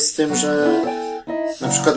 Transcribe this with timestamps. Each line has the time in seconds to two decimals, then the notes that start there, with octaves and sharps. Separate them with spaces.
0.30 F#3 B3
0.62 B3 C#4 D4 E4 F4
0.83 A4 C5 C#5 G5 G#5
1.27 D#4 E4 D#5
1.62 A#2 C#3 E3 F#3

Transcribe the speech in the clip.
z tym, że na przykład